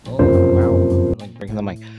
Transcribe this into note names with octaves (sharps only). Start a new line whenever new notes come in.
F#1 F2 C3 F3 A#3 C5